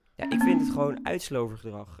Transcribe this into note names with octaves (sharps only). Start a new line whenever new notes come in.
C#4
A#3
C4
D4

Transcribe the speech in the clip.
Ja, ik vind het gewoon uitslovergedrag.